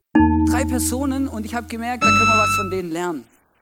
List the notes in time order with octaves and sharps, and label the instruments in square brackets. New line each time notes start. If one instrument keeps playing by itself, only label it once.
[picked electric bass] E2 A#3 [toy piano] D#4 A5
[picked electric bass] G1 G#3 D4 [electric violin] E6